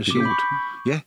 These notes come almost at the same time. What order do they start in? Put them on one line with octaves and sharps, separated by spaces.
D6 B6 G6 B5 C#6